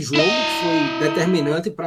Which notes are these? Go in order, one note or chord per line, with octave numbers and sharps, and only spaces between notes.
E4 D#5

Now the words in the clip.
jogo, que foi determinante para